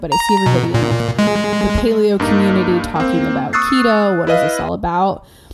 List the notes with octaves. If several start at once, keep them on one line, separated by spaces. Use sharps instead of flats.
A#5
B2
A#2
G#3
G2 A#3 D#4
A#3 C4
C#6 D#6 E6 F#6 A6 C7
E4 B4 D#5 F5